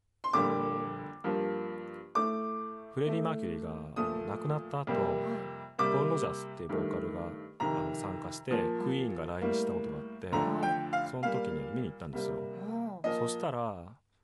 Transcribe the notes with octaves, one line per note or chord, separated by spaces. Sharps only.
C6
F2 D3 G3 A#3 D6
G2 F3 A#3
A2 A3 D6
A2 A3
A#2 F3 A3 D#6
F2 C3 G3 A#3
C3 G3 A#3 D6
G2 D#3 A3
F2 C3 D#3 A#5
A#2 F3 A#3
A2 G3 A#3
F2 D3 F3 A3 A#5
G5
F5
A#2 G3 A#3 F5
C3 G3 A#3
A#2 F3 A#3 D#5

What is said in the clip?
あのフレディ・マーキュリーがあの亡くなった後、はい。ボン・ロジャースっていうボーカルがあの参加して、はい。クイーンが来日したことがあって、はい。その時に見に行ったんですよ。ほそしたら